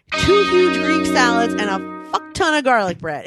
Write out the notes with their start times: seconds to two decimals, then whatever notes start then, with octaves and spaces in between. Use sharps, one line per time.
0.14 F#2 D#4 D#5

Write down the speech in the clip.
two huge Greek salads, and a fuck ton of garlic bread.